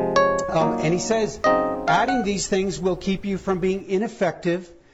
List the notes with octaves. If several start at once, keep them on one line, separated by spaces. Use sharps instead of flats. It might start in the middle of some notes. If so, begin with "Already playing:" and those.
Already playing: C3 F3 G#3
C#5
A#2 F#3 A#3 D#4
C#3 F#3 C4 D#4 D#5
F5
F#5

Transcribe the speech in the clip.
Um, and he says, adding these things will keep you from being ineffective